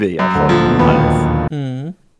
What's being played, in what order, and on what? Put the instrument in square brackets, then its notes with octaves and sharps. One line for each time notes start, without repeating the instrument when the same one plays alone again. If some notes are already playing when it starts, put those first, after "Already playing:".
[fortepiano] F#2
[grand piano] D2 D3
[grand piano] A#2 [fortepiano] F3
[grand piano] B1 B2
[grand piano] D#2 D#3 [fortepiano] B3
[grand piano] A#2 A#3